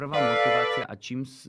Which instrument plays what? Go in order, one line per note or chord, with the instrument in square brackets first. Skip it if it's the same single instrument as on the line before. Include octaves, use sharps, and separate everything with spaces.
[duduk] A4 [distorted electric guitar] B4 [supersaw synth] D5 [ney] F5